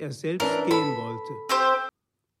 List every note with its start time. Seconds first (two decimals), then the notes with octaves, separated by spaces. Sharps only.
0.40 E3 C#4 D4 A#4
0.71 A4 B5
1.49 C4 G4 C5